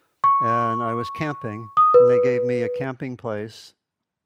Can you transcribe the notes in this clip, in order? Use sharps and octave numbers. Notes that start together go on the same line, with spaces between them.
C#6
D#6
B4